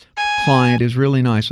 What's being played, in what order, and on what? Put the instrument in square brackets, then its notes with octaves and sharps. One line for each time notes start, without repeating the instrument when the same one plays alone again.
[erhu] G#5